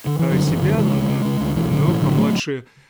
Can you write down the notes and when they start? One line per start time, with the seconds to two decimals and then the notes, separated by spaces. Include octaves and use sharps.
0.06 D3
0.19 E3
0.31 F#1 D3 F#3
0.47 F#1 E3
0.62 F#2 D3 F#3
0.78 C#3 E3 G#3
0.94 D2
1.09 C#3
1.25 C#3
1.41 D2
1.56 B1 E3
1.71 A2 D3 F#3
1.87 A2 E3
2.02 B1 D3 F#3
2.18 F#3 A3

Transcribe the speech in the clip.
а, себя, но помладше